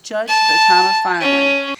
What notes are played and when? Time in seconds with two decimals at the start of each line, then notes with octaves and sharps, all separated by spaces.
0.28 A5
1.21 C#4